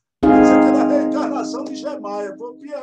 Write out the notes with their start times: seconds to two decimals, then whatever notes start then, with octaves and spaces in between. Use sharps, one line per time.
0.23 C4 D#4 G#4 F5